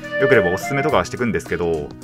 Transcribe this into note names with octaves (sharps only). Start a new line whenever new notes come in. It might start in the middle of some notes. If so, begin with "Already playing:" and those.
D5
F5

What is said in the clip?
よければおすすめとかはしていくんですけど